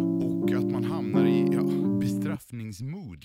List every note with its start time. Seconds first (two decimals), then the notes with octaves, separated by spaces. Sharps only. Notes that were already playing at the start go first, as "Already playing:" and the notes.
Already playing: A2 F3 C#4 E4
0.42 A#2 G3 D4 F4
1.13 D3 G3 C#4 F4
1.82 A#2 G3 D4